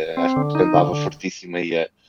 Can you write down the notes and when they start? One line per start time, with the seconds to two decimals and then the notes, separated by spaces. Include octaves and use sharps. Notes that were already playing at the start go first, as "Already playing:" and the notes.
0.17 C4
0.36 D3
0.55 D#4
0.74 D3
0.93 D3